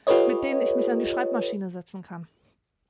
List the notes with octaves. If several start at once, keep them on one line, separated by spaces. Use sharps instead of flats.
F4 G4 A4 B4 C#5 D#5